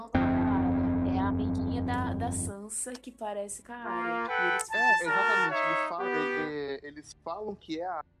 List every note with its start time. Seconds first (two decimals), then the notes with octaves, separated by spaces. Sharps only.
0.15 G1 F2 C4
3.85 A#3 F4
4.28 A4 B4 F#5 G5
4.71 A5
5.07 F#4 A#4 A5
5.51 D#4 C#5 E5
6.00 B3 G4